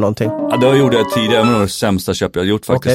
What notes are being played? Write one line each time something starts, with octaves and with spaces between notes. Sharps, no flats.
D#4
D4
B5
G4
C#4
B5
D5
G#4
E6